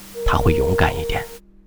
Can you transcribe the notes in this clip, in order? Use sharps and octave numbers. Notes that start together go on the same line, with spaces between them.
A#4